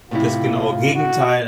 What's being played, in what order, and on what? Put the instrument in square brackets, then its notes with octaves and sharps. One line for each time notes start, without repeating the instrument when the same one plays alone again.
[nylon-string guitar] A2 C3 E4 [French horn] F4
[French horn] F#4